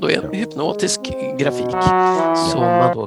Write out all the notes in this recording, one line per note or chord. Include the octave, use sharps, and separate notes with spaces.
D#3
G#3
C4
B2
F#3
E3
F3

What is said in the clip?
då är en ja. hypnotisk grafik ja. som man då